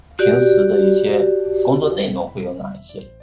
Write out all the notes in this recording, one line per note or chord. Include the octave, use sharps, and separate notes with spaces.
F#4 G4 D5